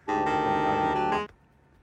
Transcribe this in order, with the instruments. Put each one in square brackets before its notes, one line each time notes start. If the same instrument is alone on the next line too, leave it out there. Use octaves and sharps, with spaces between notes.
[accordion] D2 G4 A5 [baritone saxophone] G#2
[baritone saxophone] D#3
F#3
G#3